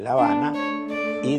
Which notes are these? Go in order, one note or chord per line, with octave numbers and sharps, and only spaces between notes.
B3 D4
A3 C#5
D5